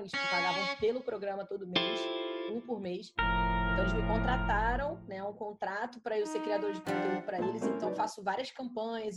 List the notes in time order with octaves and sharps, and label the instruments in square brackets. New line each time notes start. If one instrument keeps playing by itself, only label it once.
[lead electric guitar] C#4
[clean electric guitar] E4 F4 G4 A4 C5
[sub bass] F#1 [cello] A2 F3 [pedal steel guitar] A#4
[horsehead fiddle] D#4
[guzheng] F3 G3 [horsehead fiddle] D4 F#5
[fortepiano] A#2 A3 A5
A3 A#3 C4 C#4 E4 A#4
F#3 D#4 B4 D5
D#4 G#5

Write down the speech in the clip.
Eles me pagavam pelo programa todo mês, um por mês. Então, eles me contrataram, né, um contrato para eu ser criador de conteúdo para eles. Então, faço várias campanhas.